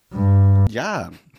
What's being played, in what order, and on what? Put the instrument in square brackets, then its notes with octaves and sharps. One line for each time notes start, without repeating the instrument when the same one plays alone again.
[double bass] G2